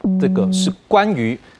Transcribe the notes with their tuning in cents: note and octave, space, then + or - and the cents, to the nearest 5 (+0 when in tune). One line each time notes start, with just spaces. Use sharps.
F#3 +20